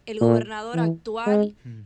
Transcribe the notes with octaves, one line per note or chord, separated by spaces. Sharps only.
A#2
E3
G#3